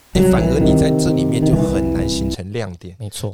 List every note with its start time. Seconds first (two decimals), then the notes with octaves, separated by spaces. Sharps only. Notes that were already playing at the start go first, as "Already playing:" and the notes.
0.15 C2 F#3
0.38 E3
0.61 C3 D#3
1.06 C3
1.42 D#3
1.52 C2 E3
1.98 C2